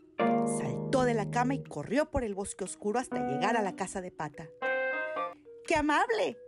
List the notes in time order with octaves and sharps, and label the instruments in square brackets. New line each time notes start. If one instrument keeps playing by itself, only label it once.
[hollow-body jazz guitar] D#2 G#3 A#3 F4 A#4 D5
[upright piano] B3
[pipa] F#3 C4 [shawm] C5
[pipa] D#4
[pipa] F3 [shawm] D6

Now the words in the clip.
Saltó de la cama y corrió por el bosque oscuro hasta llegar a la casa de Pata. ¡Qué amable!